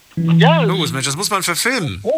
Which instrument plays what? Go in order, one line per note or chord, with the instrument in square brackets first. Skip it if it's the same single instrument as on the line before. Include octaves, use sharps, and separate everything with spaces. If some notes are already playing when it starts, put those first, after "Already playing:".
[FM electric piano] E3